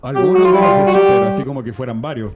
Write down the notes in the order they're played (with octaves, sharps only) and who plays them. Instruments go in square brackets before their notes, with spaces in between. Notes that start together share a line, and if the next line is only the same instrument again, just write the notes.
[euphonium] F#3 [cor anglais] G4
[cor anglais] F#4
F4
[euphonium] G3 [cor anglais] E4
[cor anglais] F4
F#4
[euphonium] G3 [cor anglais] G4